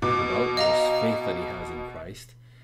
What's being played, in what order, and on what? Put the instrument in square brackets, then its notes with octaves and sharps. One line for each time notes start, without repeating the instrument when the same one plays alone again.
[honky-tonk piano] B2 D6
[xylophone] D#5 F5 A#5